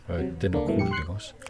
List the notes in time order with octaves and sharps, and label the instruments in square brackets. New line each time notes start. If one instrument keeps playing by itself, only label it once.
[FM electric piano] C3 F#3
E2
C#2 D3 A#3 D4
G2 B2 E3 A3 A#3
A#1 G2 G4 C#7
C6 F#6 C7 C#7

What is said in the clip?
og Den er krudtet, ikke også?